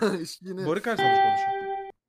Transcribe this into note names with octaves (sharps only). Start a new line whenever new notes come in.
G4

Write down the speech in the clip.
Ισχύει, ναι. μπορεί κάλλιστα να το σκότωσε.